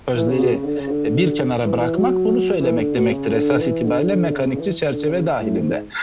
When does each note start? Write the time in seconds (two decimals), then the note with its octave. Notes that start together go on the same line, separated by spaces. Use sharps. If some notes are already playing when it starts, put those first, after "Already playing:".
0.15 E3
0.27 C#3
0.39 B2
0.51 C#3
0.64 D3
0.76 C#3
0.88 D3
1.62 E3
1.78 E3
1.94 F#3
2.60 E3
2.77 D3
2.94 B2
3.10 C#3
3.34 D3
3.59 E3
3.83 D3
4.08 D3
4.33 C#3
4.57 E3
4.90 D3
5.06 C#3
5.39 A2
5.56 G#2